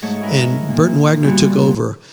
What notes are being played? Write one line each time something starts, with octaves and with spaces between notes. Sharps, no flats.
G#2 A3 C#5
E4 G#4 A#4 B4
A#2 A#3
A#2 D3 G3 B3 F#4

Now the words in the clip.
and Bert Waggoner took over.